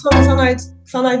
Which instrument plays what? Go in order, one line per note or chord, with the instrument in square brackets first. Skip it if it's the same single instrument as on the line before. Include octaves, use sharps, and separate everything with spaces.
[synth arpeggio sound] F2 C4 E4 C#5 A5 C#6